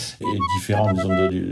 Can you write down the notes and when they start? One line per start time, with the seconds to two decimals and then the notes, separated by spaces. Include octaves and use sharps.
0.24 B5
0.39 C#6
0.48 B5
0.73 G#5
0.85 E5
0.97 E5
1.08 E5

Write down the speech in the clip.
et différent, disons,